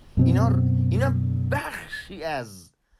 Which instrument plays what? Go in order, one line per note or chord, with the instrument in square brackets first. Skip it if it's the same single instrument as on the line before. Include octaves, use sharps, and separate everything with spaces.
[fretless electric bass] F#2 B2 C4